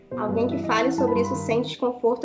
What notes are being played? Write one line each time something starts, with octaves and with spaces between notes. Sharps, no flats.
B2 C5
G2 B4
D#5
E3
E5
E3 D#5
E5
E3
F#5
G2 A5
B5
G2 C6
B5
D#3
D#3